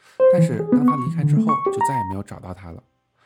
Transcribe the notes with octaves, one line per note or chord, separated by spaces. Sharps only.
C5
E3
G#4
B3
C#6
E3
D3
A3
C#6
G4
A#5